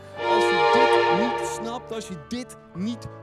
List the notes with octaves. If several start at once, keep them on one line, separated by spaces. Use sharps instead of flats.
F4 G#4 A#4 D5